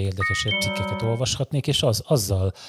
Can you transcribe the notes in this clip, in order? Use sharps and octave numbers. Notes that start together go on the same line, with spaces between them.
D#6 A#6 C#7
F#3 G3 C#7 G7